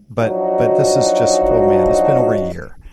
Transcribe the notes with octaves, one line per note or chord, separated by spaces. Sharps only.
F3 F#3 D4 D#4 F#4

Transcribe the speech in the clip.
but but this is just oh man, it's been over a year,